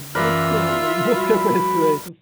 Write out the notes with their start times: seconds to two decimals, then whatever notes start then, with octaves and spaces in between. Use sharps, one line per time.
0.15 F#2 E3 F4 A#4 B4 D5 E5
1.15 F3 G3 F#4 B5